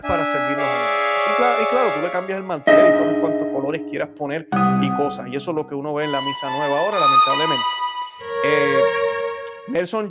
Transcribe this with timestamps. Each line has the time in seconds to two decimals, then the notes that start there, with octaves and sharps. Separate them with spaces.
0.04 D4 E5 G#5
0.58 G#4 C#5 D5 E5 F5 C#6
2.67 D4 D#4 G#4 D#5 E5
4.52 C2 F#5 D#6
6.03 B5
6.45 A5
6.95 D#6
7.33 B5
8.23 A#4 C#5